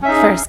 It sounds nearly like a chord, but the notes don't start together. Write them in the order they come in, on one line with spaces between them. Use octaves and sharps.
C#4 E5 D#4 G#4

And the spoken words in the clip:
First